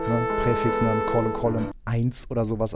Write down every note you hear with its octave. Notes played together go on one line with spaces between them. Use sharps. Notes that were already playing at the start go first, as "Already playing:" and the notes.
Already playing: E3 A4
G#3
B3
E3
G2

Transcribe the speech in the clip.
ne, Präfix und dann colon colon 1 oder sowas.